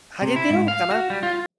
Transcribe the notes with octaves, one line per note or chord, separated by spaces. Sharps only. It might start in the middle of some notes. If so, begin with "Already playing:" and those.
C3
E4
G#2
F5
F#4
G3
F4